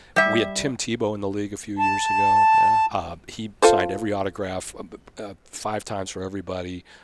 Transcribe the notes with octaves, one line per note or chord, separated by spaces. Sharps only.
G3 E5
A5
F4 A4 C5